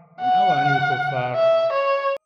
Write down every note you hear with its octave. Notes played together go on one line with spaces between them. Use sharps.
F#5
E5
C#5